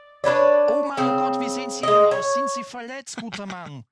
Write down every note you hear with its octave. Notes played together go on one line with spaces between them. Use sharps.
D4 B4 C#5 D5
C#3 C4
G#3 D#5
C#5